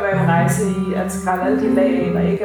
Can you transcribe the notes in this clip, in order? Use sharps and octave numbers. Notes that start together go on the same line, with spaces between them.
C#3 F3 G4 B4
C#3 E3 F3 G3 A3
F#3 G3
C4 G#4
A#3 C4 G#4 A4
E2 F3 G3 G#4